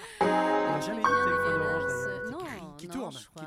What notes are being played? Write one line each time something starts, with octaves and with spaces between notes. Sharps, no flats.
F#3 C4 D#4 G#4
F#1 B4 C#6 G6